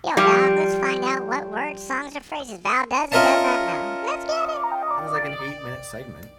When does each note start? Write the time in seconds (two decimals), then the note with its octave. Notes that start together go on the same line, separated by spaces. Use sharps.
0.17 F3 G3
3.12 C#4 F4 A#4 D#5 E5 A5